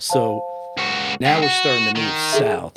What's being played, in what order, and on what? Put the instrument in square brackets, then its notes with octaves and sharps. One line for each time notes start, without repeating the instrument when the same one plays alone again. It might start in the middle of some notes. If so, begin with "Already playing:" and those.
[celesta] C5 F5 A5
[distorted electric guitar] C#2 F#4
[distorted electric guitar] C#2 [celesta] G5 B6 C7
[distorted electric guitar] F#4 [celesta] F#5 C#7
[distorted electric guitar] D#3
[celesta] G#4 A4 E5